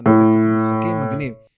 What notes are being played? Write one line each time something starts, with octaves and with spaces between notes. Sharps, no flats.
A2